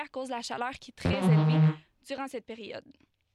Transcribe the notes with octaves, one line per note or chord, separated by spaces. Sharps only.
F2
G3
F#3
D#3